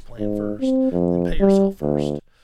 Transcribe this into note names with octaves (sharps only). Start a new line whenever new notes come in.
G#2
C4
F2
G3
D2